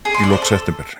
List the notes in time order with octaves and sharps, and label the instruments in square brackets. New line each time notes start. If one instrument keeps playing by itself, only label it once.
[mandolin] G#4
C6
D5
C5
A4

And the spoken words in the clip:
í lok september.